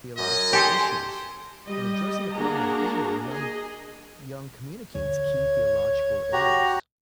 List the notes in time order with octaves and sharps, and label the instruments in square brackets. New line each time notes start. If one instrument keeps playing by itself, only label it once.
[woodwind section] F#2 [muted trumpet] D#5
[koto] G4 A4 [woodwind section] G#5 C6
[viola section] G3 D#5
A#3 D4 F#4 G#4 A#5
G#4 D#5
[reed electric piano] D2 [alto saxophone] C#5
[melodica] F#4 G4 A#5